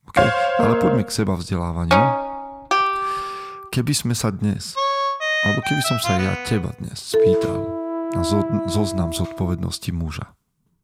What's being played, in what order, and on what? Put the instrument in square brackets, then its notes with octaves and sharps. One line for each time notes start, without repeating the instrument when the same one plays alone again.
[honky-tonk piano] C5 C#5 F5
[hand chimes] A#3 A#4
[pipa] C#4 D#4
G4
[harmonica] C#5
D#5
G5
E5
F4
B3
[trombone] E4 [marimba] A4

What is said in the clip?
Okay? Ale poďme k seba vzdelávaniu. Keby sme sa dnes, alebo keby som sa ja teba dnes spýtal na zoznam zodpovednosti muža,